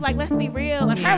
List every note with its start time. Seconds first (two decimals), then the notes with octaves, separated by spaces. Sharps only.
0.07 D#2
0.31 D#3 A3 D4
0.56 D#2
0.80 D#3 A3 D4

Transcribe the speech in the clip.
Like, let's be real. And Yeah.